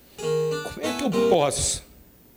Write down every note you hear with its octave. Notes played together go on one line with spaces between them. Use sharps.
D#3 G#4
D4
A3 B3 E4 G#5
C2 A#2 C4 A#4